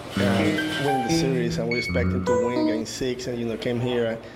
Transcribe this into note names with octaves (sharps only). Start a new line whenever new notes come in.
G2
D#3
G6
G5
E3
C#7
F2
F#2
B4
D#4